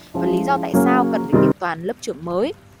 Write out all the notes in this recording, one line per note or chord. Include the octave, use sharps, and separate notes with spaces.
F3 G#3 C#4 E4
C#3 F#3 A#3 C#4
C3 D#3 G3 C4